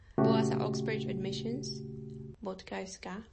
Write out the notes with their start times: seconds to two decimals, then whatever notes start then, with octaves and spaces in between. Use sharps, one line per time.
0.18 A#2 C#3 A3 F#4 G4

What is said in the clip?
volá sa oxfordadmissions.sk